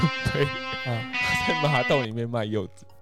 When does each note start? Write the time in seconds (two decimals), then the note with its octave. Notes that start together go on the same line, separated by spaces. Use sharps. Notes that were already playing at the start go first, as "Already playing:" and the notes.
Already playing: C4
1.14 B3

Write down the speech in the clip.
对，嗯在麻豆里面卖柚子，